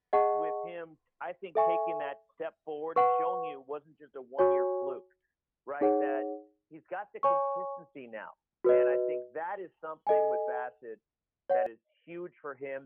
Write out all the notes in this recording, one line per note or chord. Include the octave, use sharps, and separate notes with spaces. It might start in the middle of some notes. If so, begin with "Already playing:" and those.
G#4 D#5 F#5 A5 C#6
A4 E5 G#5 C#6
B4 F#5 C#6
F#4 C#5 G#5 C#6
D#4 G#4 C#5 F#5
C#5 G#5 C#6
F#4 B4 D#5
A4 D#5 G#5
C#5 F#5